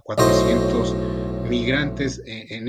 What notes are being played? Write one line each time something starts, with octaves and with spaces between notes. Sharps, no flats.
B1 A2 F#3 C5 D#5 C6